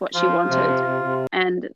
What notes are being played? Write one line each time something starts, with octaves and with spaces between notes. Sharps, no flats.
F3 F4
F3
C3
C3
C3
C3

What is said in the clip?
what she wanted. And